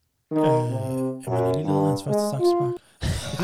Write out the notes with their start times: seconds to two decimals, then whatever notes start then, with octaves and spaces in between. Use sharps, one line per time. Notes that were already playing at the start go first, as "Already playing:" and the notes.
0.31 D#3
0.68 C3
1.26 F#2
1.64 G2
2.08 G#3
2.39 F4